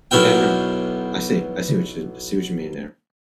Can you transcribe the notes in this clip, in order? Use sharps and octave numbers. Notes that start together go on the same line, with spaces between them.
B1 B2 E4 A#4 G5